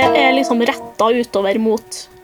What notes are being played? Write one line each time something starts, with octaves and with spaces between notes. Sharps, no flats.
A#3 E4